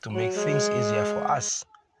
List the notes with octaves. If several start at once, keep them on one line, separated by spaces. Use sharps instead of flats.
F#3
G#3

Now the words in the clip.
to make things easier for us.